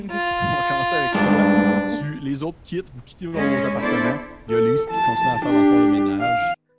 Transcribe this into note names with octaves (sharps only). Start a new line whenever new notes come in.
F4
G2 G#3 D4
F#2 G#3 C#4
B3 D4 E4 A4 C5 D5
A4
A5
D4 G4
F5